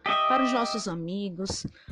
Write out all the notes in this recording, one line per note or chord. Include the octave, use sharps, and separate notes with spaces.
G4 D#5 E5